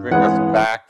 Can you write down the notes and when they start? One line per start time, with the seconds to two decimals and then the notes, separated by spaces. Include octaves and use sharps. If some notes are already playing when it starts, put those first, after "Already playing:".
Already playing: G2
0.11 E3 G#3 B3 F#5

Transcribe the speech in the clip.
bring us back